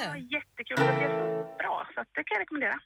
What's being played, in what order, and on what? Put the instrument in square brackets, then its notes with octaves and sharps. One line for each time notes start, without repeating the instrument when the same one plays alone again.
[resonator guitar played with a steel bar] C#3 E3 A3 A4 A#4 G5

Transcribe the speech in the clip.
det var jättekul och det blev så bra så att det kan jag rekommendera.